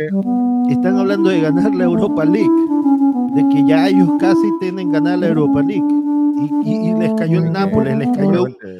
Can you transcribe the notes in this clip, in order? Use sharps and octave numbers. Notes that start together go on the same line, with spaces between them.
G3
B3
D4
E4
D4
C#4
B3
A3
D4
D4
E4
D4
C#4
C#4
B3
C#4
C#4
D4
E4
D4
G3
A3
B3
C#4
D4
D4
D4
D4
A3
E3
G3
A3
A3
B3
G3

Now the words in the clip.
están hablando de ganar la Europa League, de que ya ellos casi tienen ganar la Europa League. Y, les cayó el Nápoles, les cayó